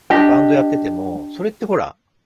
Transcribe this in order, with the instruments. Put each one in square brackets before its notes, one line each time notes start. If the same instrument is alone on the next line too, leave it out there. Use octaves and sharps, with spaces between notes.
[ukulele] D4 G4 D#5 G5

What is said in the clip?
バンドやってても、それってほら、